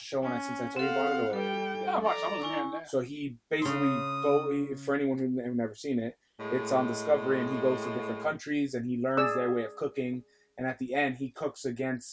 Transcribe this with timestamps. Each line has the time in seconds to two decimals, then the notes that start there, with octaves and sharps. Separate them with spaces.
0.23 C#4
0.76 C4 A4 F5 F#5
1.33 G3 A4 G5
2.02 D5 A#5
2.42 E4 G#5 C#6
3.62 C#3 C6 D#6
6.40 A2 G#3
9.17 G#4 D5 E6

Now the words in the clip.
the show when I since I told you about it or you didn't. Yeah, I watched some of them here and there. So he basically go for anyone who's never seen it. It's on Discovery, and he goes to different countries and he learns their way of cooking. And at the end, he cooks against